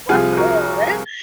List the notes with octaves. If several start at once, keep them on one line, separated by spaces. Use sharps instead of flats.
C2 C3 F3 F4 G#4
F#4 A#4